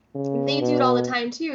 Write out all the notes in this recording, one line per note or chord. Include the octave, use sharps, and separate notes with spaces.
C#3
B2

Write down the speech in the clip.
they do it all the time too.